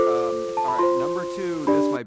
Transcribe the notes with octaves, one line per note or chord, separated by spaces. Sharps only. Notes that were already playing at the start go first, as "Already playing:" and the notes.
Already playing: F4 A4 C5 D6
A5
B5
F4 C5 C6
D4 G4 D5 B5